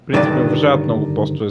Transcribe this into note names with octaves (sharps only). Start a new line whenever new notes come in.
G2 D3 D#3 G4 B4 D5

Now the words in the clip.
принцип не уважават много постове